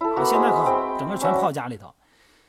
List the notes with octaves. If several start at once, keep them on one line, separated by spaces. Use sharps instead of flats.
E4 A4
A#3 B3 E4 F#4
G#3 C5 B5
C4 G5
C#4 D4 F#4 E5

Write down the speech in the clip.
好，现在可好，整个全泡家里头。